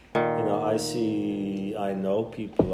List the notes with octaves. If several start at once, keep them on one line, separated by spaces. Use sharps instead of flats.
A#2 D#3